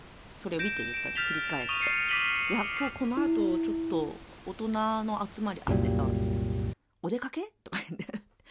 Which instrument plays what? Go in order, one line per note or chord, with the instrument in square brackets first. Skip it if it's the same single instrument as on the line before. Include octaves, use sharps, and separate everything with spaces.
[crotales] G6 A#6 D7 E7
D7 E7
F6 G6 A6 B6 F7 G7
C#6 D#6 D#7 F7 G7
A6 C7 C#7 D#7
D6 F6 B6 D#7 F#7 G7
[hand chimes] E4
[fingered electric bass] C2 F#2 A#2 G3